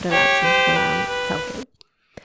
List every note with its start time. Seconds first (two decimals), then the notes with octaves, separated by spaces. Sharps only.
0.11 G4 C#5
0.44 C5
0.76 B4
1.09 B4